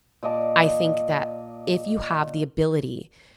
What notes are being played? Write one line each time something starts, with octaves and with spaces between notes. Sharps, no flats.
A#2 D5 D#5 A5